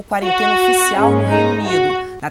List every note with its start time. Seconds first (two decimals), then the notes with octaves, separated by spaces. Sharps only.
0.22 F#4
0.95 G#2 G#3 C#4
1.31 D#4
1.67 F#4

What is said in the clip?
quarentena oficial no Reino Unido, na